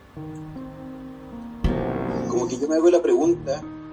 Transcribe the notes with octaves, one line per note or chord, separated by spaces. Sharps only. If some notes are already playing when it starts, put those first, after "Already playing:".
C2 F#2 B2 D#3 F3 A#3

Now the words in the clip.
Como que yo me hago la pregunta